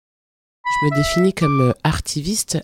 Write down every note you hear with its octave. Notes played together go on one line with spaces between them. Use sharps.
B5
E5
D6